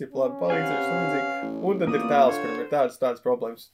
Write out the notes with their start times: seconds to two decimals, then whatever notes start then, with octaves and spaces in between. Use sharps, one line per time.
0.13 C#4
0.50 C3 B4 F5 F#5 G#5
1.42 A1
1.87 A#3 B3 F4 D5 D#6
2.28 D3 C5 C#5